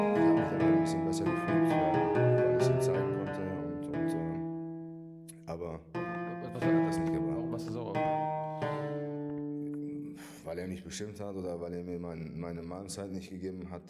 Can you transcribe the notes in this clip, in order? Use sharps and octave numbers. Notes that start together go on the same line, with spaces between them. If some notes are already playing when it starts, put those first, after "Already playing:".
Already playing: G#3 A#3
E3
D3
E3
F3
E3
D#3
C#3
B2
B2
C3
D3
D3
E3
F3
E3
D#3
D3